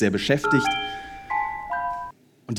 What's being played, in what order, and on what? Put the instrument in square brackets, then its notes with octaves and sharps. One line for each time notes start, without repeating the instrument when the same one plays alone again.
[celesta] G#4 A5 E6 F6
G5 G#6 D7 G7
G#5 A5 C6 B6
F5 B5 G6